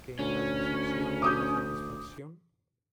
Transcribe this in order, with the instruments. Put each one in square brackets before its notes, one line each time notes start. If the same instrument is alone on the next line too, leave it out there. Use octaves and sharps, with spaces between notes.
[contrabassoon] D2 [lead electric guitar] C#4
[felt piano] D6 D#6 G6